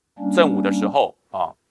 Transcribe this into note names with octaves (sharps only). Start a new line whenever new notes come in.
G3 A#3 C#4 D4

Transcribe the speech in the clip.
正午的时候啊，